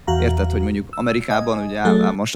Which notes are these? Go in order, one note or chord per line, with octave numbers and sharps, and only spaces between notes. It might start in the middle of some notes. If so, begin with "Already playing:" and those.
E2 F#4 F5 A#5
E6
D#5 G#5
F#3 A3 G#4 A4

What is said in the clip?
érted, hogy mondjuk Amerikában, ugye most